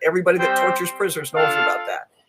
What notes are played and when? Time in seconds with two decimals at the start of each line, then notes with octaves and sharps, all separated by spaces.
0.39 G3 C4 G4 C5 G5
1.35 D4 F4 A4 F5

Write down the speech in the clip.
Everybody that tortures prisoners knows about that.